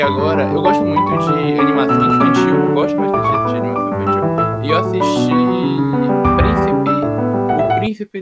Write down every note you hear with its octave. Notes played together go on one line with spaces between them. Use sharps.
G2 B5
G2
G3
D3
D4 A5
G2
G3 B5
C#6
E3
D6
D3 E6
D3
C#4 D6
A3
B2 E6
E6
B2
E6
C#4 D6
F#3
D3
D3
D4
G3
A2 D6
C#6
A2 D6
B3
G3
D4 D6
G2
G3 E6
E3
A2 E6
A2
A3 C#6
F#3
D4 B5
B2
B3 C#6
F#3
C#3
C#3
B3
G3
E2 D6
E2
G3
C#3
D4 E6
A2
B3
G3
A2 F#5
E5
A2
F#5